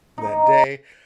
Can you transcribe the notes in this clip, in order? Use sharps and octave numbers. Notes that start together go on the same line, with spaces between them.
D#4